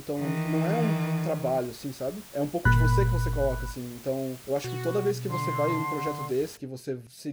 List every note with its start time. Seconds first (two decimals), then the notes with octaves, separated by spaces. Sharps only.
0.17 D#3 E3
2.65 G1 A#2 B5 F#6
4.64 B2 F#4
5.30 D3 C6